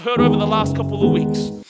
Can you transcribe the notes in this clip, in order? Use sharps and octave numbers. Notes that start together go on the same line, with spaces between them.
E2 D#3 G#3 B3
F#1
E2 D#3 G#3 B3